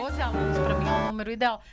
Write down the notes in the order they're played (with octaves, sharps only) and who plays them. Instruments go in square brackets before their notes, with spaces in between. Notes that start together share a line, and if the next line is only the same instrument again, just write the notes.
[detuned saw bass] D2 [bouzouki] F5
[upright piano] D3 D#3 G4
[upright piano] D#2 [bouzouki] F#3
[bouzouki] D4 E4 A4